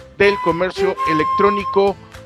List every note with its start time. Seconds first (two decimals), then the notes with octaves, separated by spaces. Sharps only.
0.22 B5
0.76 G4
0.95 C6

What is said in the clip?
del comercio electrónico